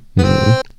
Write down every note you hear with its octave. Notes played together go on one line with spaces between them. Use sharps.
B3
C4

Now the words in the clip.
嗯。